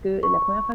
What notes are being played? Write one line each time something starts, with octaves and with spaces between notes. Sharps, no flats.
C#6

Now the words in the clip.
que la première fois